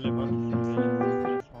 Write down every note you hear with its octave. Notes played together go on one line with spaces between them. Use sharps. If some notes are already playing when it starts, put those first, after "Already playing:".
A#2
A#2
A#2
B3
G4
G4